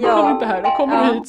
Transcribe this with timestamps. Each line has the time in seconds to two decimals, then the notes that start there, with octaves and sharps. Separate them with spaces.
0.03 E4 G4 A4 A#4 D5 C6
0.23 G5 A5 E6
0.64 D#5 F5 G5 G#5 C6
0.93 D4 F4 A#5